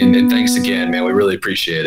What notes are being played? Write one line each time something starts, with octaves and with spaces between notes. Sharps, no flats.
B3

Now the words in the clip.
and, and thanks again, man. We really appreciate